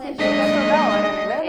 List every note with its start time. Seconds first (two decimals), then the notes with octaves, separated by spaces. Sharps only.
0.19 G#3 D4 D#4 A4 D#5 B6